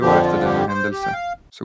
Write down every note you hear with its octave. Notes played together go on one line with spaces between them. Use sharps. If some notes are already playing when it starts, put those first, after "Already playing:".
F2 D3 F3 G4
F4
G4
C5
G4
G5
F5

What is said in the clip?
år efter denna händelse så